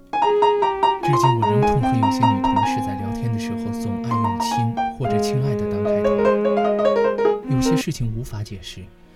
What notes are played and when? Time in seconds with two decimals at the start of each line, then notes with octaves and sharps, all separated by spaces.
0.13 G#5
0.22 G#4 A#5
0.42 A#5
0.62 G4 A#5
0.83 A#5
1.03 F4 G#5
1.13 C6
1.24 A#5
1.42 G#3 A#5
1.62 G#5
1.83 C4 G5
2.03 A#5
2.23 A#5
2.44 A#5
2.56 A#5
2.63 C4 G#5
3.03 A#3
4.11 C6
4.24 A#5
4.40 A#5
4.51 G#5
4.77 G5
5.04 G#3 F5
5.44 G#3
5.85 D#5
6.04 C#5
6.18 A#4
6.25 C5
6.45 C#5
6.57 F5
6.65 D#5
6.79 D#5
6.85 C#5
6.96 A#4
7.04 C5
7.18 A#4
7.25 G#4
7.45 C4
7.66 A#4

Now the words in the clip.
至今我仍痛恨有些女同事在聊天的时候总爱用“亲”或者“亲爱的”当开头。有些事情无法解释，